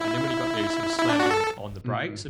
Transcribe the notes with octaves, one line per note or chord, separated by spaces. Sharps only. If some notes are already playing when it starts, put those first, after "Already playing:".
Already playing: E4
E4
D4
F#4
A4